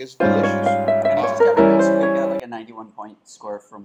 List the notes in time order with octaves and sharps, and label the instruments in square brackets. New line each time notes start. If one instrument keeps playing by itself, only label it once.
[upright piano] G#2 G3 C#4 F4 [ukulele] C5
[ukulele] C#5
F5
E5
E5
C#5
A#4
[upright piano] E3 G3 C#4 E4 [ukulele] A#4
[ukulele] C5
C#5